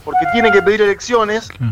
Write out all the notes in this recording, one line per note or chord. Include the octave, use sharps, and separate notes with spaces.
F#5
F5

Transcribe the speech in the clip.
porque tiene que pedir elecciones,